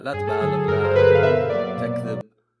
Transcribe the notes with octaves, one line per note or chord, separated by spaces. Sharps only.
G2 G#4
A4
D3 F#3 G#4
G2 A#4
C5
D3 F#3 B4
F5
B2 E5
F#3 A#3 D5
B2
F#3